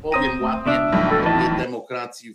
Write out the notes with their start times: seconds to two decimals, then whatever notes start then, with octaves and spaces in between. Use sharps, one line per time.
0.12 C4 A#5 D#6 D#7
0.39 A3
0.65 C#2 B2 D4 E5
0.93 B1 F2 A2
1.11 A4
1.25 E2 E3 D#5 A5